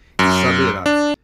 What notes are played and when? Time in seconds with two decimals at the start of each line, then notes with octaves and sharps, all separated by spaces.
0.19 F#2
0.86 D4